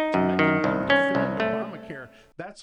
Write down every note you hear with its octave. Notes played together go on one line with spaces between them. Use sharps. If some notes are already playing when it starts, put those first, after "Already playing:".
Already playing: D#4
F#2
D#3
C2
C#4
C2
A3